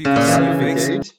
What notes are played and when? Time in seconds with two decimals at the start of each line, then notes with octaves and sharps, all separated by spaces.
0.05 C#3
0.16 A#2
0.27 E3